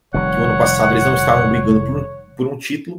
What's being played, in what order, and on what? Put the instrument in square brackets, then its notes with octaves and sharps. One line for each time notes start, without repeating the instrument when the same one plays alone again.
[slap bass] F1 D#3 G3 [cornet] C#5 [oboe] F#5